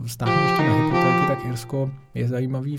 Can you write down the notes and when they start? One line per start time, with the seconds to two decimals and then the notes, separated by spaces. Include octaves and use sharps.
0.25 F3 G4
0.58 D#3 D#4
0.92 F3 G4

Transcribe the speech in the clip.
vztáhnu ještě na hypotéky, tak Irsko je zajímavý